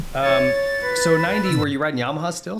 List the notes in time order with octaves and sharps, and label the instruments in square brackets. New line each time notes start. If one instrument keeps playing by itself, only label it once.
[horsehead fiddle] C#5 [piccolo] A6
[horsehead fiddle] B4
[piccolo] E6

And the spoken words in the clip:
Um, so 90, were you riding Yamaha still?